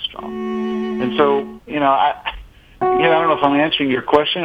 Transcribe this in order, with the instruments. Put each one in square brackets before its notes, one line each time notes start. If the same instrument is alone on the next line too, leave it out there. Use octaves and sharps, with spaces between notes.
[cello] A3 F#4
[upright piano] F#4